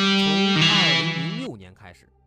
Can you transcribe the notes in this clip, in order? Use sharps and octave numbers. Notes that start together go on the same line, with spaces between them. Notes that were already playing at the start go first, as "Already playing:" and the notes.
Already playing: G3
D#3
E3